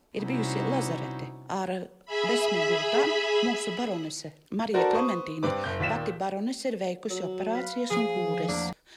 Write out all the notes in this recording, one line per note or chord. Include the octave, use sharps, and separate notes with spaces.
C3 G3 C#4 D#4 E4 F#4
G#4 E5 B5
D4 F#4 A4 A#4 C5 D5
B4 C5 C6 C#6 D#6
G2 C4 B4 D6
F#1 G6
D#2 A#2 B6 E7
F#3
F4 B4
F3 G#4
E2 A3 A#3 D4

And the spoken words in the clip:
ir bijusi lazarete ar desmit gultām. Mūsu baronese Marija Klementīne pati baronese ir veikusi operācijas un kūres.